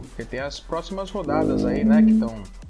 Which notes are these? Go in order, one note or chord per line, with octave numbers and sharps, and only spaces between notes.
G#1
A3